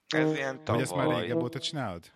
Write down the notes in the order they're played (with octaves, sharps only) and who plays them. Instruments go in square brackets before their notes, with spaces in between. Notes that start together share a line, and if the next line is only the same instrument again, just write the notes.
[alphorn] D#3
D#3
D#3
E3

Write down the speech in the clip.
Ez ilyen Vagy tavaly... ezt már régebb óta csinálod?